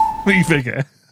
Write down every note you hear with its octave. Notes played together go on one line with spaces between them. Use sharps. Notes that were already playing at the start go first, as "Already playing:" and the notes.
Already playing: A5